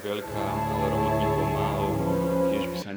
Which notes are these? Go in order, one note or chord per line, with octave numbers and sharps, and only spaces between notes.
D2 A2 E4 G#4 C#5 A5
F3 C#4 B4 C5